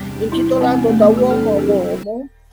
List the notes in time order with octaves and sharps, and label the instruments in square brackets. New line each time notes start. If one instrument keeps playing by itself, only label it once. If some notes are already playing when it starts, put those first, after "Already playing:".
Already playing: [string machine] E2 C3 G3 D4 G4
[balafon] E4
C4
B3
A3
B3
G4
A4
[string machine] F#3 C4 E4 [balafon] G4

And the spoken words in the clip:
intitolato Da uomo a uomo,